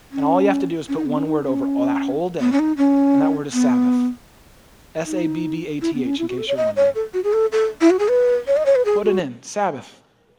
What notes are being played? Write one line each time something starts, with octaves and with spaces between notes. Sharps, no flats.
C#4
C#4
D#4
B3
C#4
D#4
C#4
B3
C#4
D#4
C#4
B3
D#4
E4
B3
C#4
E4
F#4
A4
C#5
D#5
C#5
A4
F#4
G#4
A4
A4
E4
F#4
G#4
B4
C#5
D#5
C#5
B4
G#4
F#4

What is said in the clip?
And all you have to do is put one word over all that whole day, and that word is Sabbath. S A B B A T H, in case you're wondering. Put it in, Sabbath.